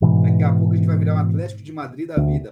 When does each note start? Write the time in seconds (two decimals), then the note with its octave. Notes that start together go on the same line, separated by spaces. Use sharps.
0.02 G#2 B2 E3
2.17 D2